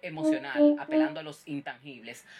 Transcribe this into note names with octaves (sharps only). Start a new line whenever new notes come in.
D#4
D4
D#4